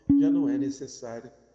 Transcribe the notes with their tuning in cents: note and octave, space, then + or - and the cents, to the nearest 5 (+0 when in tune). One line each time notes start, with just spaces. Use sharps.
C#4 +30